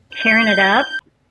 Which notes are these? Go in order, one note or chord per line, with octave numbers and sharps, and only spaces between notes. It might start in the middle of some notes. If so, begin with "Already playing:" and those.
G6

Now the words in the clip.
tearing it up,